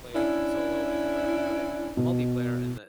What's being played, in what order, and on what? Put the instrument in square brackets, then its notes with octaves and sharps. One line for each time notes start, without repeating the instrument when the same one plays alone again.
[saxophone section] C#4 D4 E4
[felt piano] B2